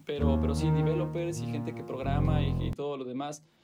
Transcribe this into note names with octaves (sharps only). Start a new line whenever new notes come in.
D#2
D#3
A#2
F1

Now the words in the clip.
Pero, pero sí, developers y gente que programa y, y todo lo demás,